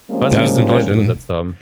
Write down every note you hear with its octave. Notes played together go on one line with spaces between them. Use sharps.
F3 G3 G#3 A#3 C4 C#4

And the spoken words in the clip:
Ich weiß nicht, wie sie im Deutschen übersetzt haben.